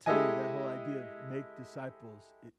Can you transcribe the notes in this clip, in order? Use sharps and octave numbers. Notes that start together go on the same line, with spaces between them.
G#3 E4 G4 A4 D#5 G#5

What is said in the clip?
to tell you that whole idea of make disciples, it,